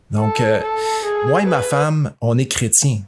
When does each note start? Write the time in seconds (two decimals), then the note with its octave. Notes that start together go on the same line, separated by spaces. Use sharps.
0.19 A4
0.62 A4
1.05 G#4
1.47 B4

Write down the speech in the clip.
Donc, euh, moi et ma femme, on est chrétiens.